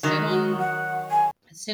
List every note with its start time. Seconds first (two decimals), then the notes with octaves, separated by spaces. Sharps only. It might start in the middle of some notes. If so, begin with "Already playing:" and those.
0.03 D#3 F#3
0.29 F#4
0.59 F#5
1.11 G#5